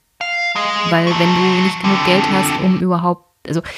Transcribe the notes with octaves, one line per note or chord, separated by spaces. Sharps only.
F5
G#3 D#5
F3 F#3
F2 D3